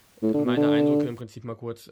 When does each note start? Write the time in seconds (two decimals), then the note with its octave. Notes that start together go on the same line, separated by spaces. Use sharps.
0.23 A2
0.34 D3
0.45 B2
0.57 D3